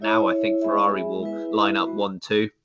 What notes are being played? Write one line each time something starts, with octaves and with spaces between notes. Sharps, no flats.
E4 C#5 E5
G#3 B3 G#4 E5
E4 B4 E5
G#3 B3 F#4